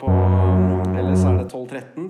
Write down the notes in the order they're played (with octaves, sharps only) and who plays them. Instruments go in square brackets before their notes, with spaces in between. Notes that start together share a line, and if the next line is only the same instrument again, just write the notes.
[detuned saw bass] F#2